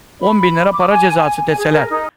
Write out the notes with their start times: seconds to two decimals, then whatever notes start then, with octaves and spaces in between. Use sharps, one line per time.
0.22 B5
0.73 D6
0.90 G#5
1.16 G#5
1.45 G#5
1.58 G#4
1.71 A#4
1.90 D#4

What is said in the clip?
10 bin lira para cezası deseler